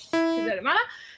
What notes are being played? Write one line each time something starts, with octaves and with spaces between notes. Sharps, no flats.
E4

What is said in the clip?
כזה למעלה.